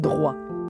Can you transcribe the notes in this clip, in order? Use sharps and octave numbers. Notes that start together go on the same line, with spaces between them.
A3 G4
F3